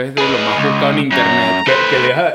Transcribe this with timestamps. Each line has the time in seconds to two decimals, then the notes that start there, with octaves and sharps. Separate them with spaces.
0.18 G#4 B4 D#5
0.57 C#2
1.12 F#2 A#5
1.67 A3 B4 C5